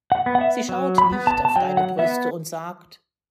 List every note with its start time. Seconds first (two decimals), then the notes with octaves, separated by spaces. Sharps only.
0.12 F#5
0.26 B3
0.35 F#5
0.41 E5
0.69 F#3
0.98 B5
1.12 B3
1.27 A5
1.45 A5
1.56 F#3 G5
1.77 F#5
1.99 B3 E5